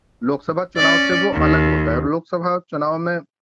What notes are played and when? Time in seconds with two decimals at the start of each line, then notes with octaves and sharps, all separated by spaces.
0.77 C#4 D5
1.33 D#2